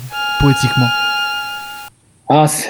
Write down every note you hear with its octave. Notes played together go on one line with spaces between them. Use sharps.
G#5 F6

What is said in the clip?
poétiquement? Ah,